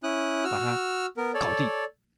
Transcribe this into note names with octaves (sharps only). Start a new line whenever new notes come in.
C#4 E4 D#6 F#6
F#4 E6 F6
B3 A#4
A4 C#5 D5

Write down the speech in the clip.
把他搞定。